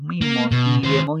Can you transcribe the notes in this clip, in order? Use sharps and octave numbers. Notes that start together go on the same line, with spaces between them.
A#3
B2
D#3 C5